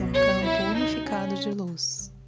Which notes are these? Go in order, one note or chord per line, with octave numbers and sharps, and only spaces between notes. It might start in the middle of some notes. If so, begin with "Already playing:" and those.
Already playing: C#2 B2 F#3
C#5
E4
D#4
C#4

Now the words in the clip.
um campo unificado de luz,